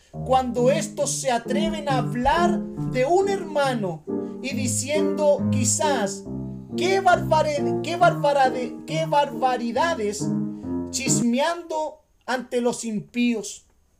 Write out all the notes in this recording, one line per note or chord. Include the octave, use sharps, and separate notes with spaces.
D#2
D#3 G#3
D3
F3 G#3
D3
F3 G#3
D3
G3 A#3 D4 G#4
D3
G3 A#3 D4 G#4
G#2
G3 D4
G#2
G3 D4
C2
A#2 F3 A#3 F4
C2
A#2 F3 A#3 F4
D#3
A#3 D#4 G#4
D#3
A#3 D#4 G#4
F2
D3 G#3 D#4
F2
D3 G#3 D#4